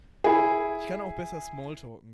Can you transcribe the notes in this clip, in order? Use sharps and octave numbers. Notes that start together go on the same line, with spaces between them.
E4 G#4